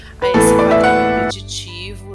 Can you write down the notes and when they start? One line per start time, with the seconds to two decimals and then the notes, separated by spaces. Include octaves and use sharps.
0.22 B4
0.34 A2 E3 B3 A4
0.46 B4
0.59 D5
0.71 E5
0.84 F#5